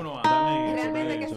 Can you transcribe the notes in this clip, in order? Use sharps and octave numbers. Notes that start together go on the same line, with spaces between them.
D#4